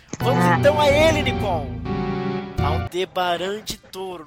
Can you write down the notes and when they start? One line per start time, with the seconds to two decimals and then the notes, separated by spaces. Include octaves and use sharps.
0.21 B2 A4 B4 F#5
0.55 F#2 A#2 G4
0.89 A1 E2
1.85 C#3 F#3 G3
2.58 F2 A#2 E3 F#4 D5 F5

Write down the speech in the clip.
Vamos então a ele, Nicole. Aldebaran de Touro.